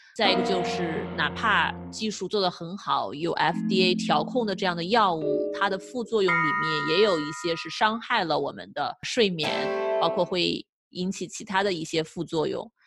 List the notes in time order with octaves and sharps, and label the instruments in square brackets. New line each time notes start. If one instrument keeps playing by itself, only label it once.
[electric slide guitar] F2 A#4 F#5 [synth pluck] B3 D#4 E4 [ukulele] F5
[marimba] F3 G#3 A3 C4 D#4
D4 D#4 F#4 G#4 D5 D#5
[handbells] B5 D#6 F6 A#6 C7 C#7
[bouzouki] G3 A3 C4 E4